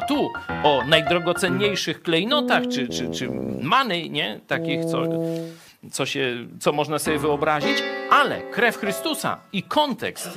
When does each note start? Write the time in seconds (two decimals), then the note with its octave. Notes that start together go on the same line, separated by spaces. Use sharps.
0.02 F5
0.14 A#5
0.35 F6
0.49 E2
0.65 A5
0.81 A6
0.92 E5
1.07 F5
1.35 F6
1.48 C3
1.64 C#5
2.32 B3
2.88 E2
3.21 C2
4.53 E3
7.06 D#2 C#3
7.61 A3 C4 C#4 G4 B4
8.84 C#5 E5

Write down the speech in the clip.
tu o najdrogocenniejszych klejnotach czy, czy, czy many, nie? takich, co, co, się, co można sobie wyobrazić, ale krew Chrystusa i kontekst